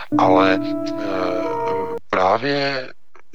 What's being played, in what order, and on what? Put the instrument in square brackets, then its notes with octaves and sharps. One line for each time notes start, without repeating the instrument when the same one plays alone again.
[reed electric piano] B2 D4 [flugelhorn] E4
[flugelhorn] A#4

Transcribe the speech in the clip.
ale e, právě, e,